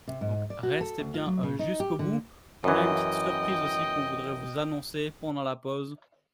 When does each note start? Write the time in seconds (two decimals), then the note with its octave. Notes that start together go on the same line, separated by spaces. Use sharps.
0.08 C3
0.21 G#2
0.50 D5
0.63 F#4
0.81 A4
0.99 D2
1.14 F4
1.26 F#3
1.43 C#3
1.59 D#4
1.80 G4
1.99 D3
2.64 F#2 E3 D#5 G5